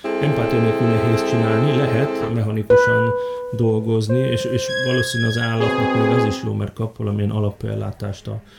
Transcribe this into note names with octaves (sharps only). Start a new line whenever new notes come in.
G#3 C4 E4 A4
B4
C5
G#6
B2 C4 G#4